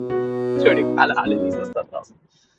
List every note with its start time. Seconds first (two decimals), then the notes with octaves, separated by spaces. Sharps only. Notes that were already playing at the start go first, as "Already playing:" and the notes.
Already playing: B2
0.10 F#4
0.56 C#4
0.66 D#4
0.81 D#4
1.10 B3
1.25 G#2 C#4
1.38 F#2
1.53 B3